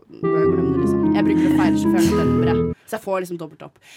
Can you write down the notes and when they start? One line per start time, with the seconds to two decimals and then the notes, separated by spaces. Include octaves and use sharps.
0.22 E3 G4
0.44 F2
0.50 F#4
0.63 C#3
0.77 F4
0.84 G#3
1.03 E3 D#4
1.23 F2
1.44 C#3
1.64 G#3
1.84 G#3 E4
2.05 E2
2.12 G#4
2.25 B2
2.38 A4
2.45 E2